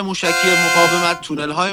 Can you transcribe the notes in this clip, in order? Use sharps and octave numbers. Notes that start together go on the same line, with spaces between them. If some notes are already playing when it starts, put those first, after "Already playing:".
F4 C5 F#5